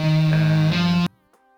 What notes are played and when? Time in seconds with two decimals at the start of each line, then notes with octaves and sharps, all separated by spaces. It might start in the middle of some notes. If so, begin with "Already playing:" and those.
Already playing: D#3
0.71 F3